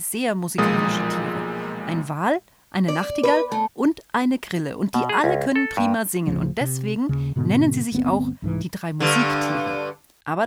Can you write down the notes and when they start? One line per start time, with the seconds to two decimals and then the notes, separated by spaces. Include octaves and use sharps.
0.58 B1 A#2 F3 G#3 D#6
2.88 D5
3.23 B4
3.52 A3
4.94 B2
5.09 G#4
5.24 C#2
5.56 A4
5.77 G2
6.27 A1 D2 C#3 F3
6.60 C3
7.09 D#2 C#3
7.36 G#2 B2 D3 B3
7.92 G1 D2 B3 C4
8.42 C2 G#2 E3
9.00 G2 D3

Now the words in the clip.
sehr musikalische Tiere. Ein Wal, eine Nachtigall und eine Grille. Und die alle können prima singen. Und deswegen nennen sie sich auch die drei Musiktiere. Aber